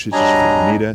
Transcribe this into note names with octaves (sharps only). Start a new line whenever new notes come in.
F#3 G3 D4 D#5 G#5 A#5